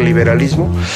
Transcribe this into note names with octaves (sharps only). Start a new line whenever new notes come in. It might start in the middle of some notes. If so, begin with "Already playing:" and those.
Already playing: E3
G2 D3
E2 D3 E3
F2 F3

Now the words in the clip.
liberalismo,